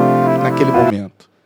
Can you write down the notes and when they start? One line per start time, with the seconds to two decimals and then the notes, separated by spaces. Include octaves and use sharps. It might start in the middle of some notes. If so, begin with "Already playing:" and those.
Already playing: C3 F3 A3 D4 F4 G4
0.23 E4
0.36 F4
0.48 E4
0.74 B2 B3 F4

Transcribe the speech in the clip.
naquele momento.